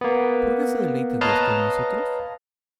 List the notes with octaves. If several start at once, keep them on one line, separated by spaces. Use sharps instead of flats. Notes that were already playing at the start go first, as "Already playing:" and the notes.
A#3 B3
B4 C#5 D#5 F5 A5 A#5